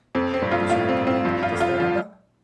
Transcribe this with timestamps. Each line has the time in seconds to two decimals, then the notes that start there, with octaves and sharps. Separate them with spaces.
0.15 F2 C4
0.34 C4
0.42 G2
0.51 F2 F4
0.61 G2
0.70 A2 F4
0.89 C4
1.07 C4
1.25 G2 F3
1.43 F4
1.52 F2
1.60 F4
1.80 F3